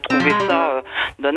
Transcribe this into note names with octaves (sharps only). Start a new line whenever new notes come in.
C4
F3
G#3
G3
C#4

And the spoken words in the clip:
trouvé ça euh, d'un